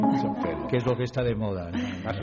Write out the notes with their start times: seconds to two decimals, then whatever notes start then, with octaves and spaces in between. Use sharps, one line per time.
0.03 A#2 G#3 C#4
0.43 E4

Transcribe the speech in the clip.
Mucho pelo. Que es lo que está de moda.